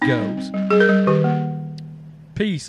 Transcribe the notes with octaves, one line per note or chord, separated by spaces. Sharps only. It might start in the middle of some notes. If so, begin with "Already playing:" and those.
C4 D#4
G3
C4
G3
G3 G#4
A#4
G3
D#3 G4
A#3